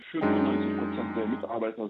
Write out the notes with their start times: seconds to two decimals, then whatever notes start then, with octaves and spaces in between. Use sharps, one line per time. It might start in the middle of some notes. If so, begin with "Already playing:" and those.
0.21 F#2 G#3 D4 D#4 G5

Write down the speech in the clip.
95 Prozent der Mitarbeiter